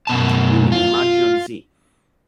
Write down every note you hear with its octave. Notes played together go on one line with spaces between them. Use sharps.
F#2 B2 A5
F4